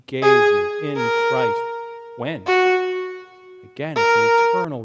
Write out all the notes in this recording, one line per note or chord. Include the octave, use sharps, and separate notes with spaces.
G#4
A#4
F#4
A#4